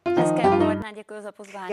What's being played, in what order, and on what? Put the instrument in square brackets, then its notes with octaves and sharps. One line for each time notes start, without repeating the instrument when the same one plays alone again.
[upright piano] F4
D#3 F3 D#4
G2 G4
F4
D#4